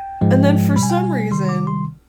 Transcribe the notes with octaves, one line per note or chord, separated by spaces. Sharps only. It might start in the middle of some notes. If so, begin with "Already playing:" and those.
Already playing: G5
G#2 F3 G#3
B2 G3 B5
G#5
G5
G#5
C3 D#3 G3 C6
D6
C6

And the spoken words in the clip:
And then for some reason,